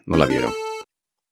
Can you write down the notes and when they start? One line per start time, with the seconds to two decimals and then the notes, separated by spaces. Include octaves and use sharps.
0.13 C#4
0.22 C5
0.30 D4
0.38 A#4
0.47 A4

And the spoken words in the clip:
nos la dieron.